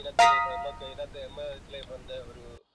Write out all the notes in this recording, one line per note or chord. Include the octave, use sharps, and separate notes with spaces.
F5 A#5 D#6 B6